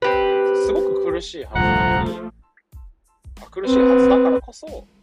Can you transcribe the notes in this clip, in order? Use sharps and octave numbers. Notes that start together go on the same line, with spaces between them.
C4 G4 B4
D#1 C2 G2 F3 A3 F#5 A#5
C4 B4